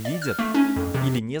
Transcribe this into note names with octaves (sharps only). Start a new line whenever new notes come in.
D5
F6
A3
C#4
F2
C3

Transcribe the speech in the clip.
видят, или не